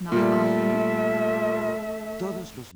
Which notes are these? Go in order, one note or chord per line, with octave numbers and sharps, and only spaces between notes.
A#2 G3 A3 E5